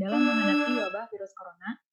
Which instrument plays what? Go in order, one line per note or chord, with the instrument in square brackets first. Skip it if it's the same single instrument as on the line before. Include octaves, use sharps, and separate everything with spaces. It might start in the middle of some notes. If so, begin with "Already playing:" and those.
[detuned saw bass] D4 [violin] E6 G#6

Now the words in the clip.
dalam menghadapi wabah virus corona